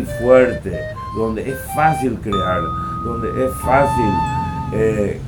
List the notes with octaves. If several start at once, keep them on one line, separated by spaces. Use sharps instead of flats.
D5
D#5
C6
C5
G5
B1 E2 D#6
F1 D#2 C#3 A5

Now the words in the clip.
fuerte, donde es fácil crear, donde es fácil eh,